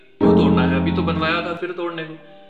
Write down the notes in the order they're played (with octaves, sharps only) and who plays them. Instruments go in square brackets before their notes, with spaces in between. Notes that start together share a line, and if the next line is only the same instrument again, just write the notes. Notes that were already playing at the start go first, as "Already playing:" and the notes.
[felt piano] F1 G#3 A3 C4 D#4